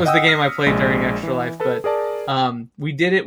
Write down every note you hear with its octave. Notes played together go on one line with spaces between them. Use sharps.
D#5 F#5 G5 D#6 E6
F6 A#6 B6 C#7
A#1 G#3
E3
A4 B4 A5
G#4 A#4 D5 A5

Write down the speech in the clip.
was the game I played during Extra Life. But um, we did it.